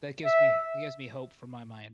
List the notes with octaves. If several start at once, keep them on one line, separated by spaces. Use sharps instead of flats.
E5